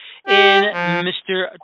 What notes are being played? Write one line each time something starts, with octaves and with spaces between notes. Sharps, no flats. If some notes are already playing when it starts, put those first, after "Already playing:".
G4
F3